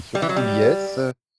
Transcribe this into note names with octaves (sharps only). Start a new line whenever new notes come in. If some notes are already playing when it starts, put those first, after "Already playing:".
G3
E3
F#3
G3